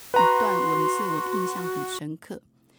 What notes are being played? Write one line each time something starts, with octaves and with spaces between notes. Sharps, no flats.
F#4 B4 A#5 C6